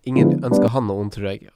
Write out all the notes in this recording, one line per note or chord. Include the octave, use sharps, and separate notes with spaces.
D3 F3 G#3 B3 E4
G3 B3 D4